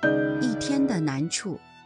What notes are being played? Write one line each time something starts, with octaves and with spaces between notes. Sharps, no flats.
C#2 D#3 D5 D#5 G6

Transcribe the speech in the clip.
一天的难处，